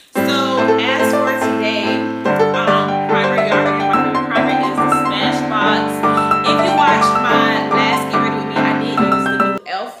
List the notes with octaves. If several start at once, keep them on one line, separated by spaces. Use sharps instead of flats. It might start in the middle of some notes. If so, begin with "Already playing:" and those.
A2 G3 C4
A2 A3 C4 C5
A4
C5
A2 A3 C4 C5
D5
C5
A2 A3 C4
A2 A3 C4
G2 D3 G3 C5
A4
C5
G2 D3 G3 D5
G5
G2 D3 G3 A4
C5
E5
G2 D3 G3 C5
D5
G5
E2 D3 C4 E6
C6
E2 D3 C4 E5
G5
C6
E2 D3 C4 D6
E6
C6
E2 D3 C4
G2 D3 A3
G2 D3 A3 D6
E6
E6
G2 D3 A3 D6
E5
G5
A5
G2 D3 A3 C6
D6
E6
G2 D3 A3 C4 D6
G2 D3 A3 C4 D6
C6
G2 D3 A3 C4 D6
G2 D3 A3 C4
D2 C3 G3 E6
E6
G6
C3 G3 E6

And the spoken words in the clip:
So as for today, um, primer, you already know my favorite primer is the Smashbox. If you watched my last Get Ready With Me, I did use the new e.l.f.